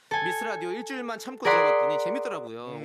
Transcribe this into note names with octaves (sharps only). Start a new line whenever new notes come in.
A4 G#5
G#4 A#4 D5 F#5 B5 C6